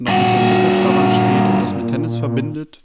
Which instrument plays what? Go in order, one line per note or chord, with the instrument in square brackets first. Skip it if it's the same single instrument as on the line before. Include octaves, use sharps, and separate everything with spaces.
[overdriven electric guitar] G2 F#4 [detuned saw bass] A#2